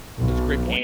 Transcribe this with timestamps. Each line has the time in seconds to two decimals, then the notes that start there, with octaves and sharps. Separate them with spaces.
0.18 B1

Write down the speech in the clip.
That's a great point.